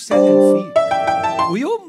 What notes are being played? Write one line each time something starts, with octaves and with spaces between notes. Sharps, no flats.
G3 D4 G4 C5 D5
E5
G5
G5
A5
C6